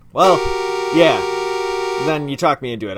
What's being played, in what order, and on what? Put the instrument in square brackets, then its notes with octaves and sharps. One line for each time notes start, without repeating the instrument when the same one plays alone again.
[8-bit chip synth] F#4 G4 A#4